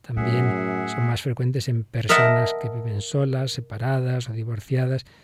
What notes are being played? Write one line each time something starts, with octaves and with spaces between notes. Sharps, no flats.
F#2 A2 G#4 E5 F#5
A#4 D#5 E5 F#5 A5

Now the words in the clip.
También son más frecuentes en personas que viven solas, separadas o divorciadas,